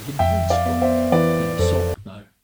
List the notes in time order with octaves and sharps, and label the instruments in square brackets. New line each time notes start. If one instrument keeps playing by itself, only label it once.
[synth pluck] F2 [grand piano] E5 G5
[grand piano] D5 F5
[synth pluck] B3
[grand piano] C5 E5
[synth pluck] E3 [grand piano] B4 D5
[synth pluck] F2 [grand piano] A4 C5